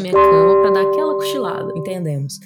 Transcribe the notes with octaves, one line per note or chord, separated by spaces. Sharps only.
G4 D5 C6